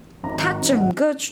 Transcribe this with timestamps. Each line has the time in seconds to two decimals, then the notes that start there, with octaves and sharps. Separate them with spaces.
0.23 G#1 A#5
0.62 G#2 F#3
0.75 F#5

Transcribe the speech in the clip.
他整个